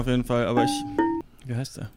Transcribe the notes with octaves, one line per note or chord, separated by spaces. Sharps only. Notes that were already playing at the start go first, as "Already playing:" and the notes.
D4
E4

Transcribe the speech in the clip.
auf jeden Fall, aber ich, wie heißt der?